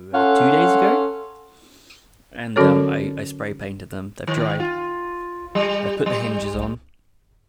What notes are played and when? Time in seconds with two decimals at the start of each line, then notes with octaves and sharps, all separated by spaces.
0.14 C#4 A4 F5 F#5 C6
2.56 D3 F#3 C#4 F#4 A4 C#5
4.27 D#3
4.60 F4
5.55 G3
6.06 G3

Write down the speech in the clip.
two days ago, and um, I, I spray painted them. They've dried. I've put the hinges on.